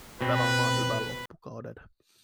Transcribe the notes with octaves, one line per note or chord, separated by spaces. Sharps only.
B2 C4 B4